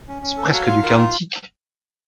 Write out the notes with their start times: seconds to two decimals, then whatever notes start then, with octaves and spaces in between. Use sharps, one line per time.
0.08 C#4
0.22 C#4
0.37 A4
0.53 F#3 F5
0.67 F4
0.82 D#3 F4
0.98 F4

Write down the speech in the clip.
c'est presque du quantique.